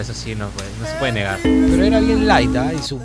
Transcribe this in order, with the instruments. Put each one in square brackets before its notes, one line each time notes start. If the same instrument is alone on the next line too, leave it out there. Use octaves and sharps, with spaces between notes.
[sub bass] C2 [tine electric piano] C4 D#4 A4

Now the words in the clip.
eso sí, no, se puede negar. Pero era bien light, ¿ah? Y su,